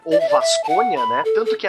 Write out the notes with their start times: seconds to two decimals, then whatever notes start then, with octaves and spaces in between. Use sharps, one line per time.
0.12 D5
0.20 E5
0.29 D5
0.40 E5
0.64 A5
0.69 F#5
0.96 B5
1.25 A4
1.45 A4